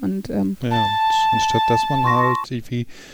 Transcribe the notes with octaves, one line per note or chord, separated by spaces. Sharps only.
A5
C6 C#6 A#6